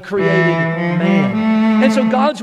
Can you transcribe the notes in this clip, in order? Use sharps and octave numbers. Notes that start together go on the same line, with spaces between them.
E3
F3
G3
A3